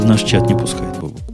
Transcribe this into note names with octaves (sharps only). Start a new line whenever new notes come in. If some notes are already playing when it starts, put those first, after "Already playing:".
Already playing: F3 G#3 D#4
A#2 C#3 F#3 C4 F#4